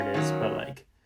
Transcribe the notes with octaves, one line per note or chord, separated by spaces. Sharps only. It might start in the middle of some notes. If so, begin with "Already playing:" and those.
Already playing: C#4 F4
D#3 F#3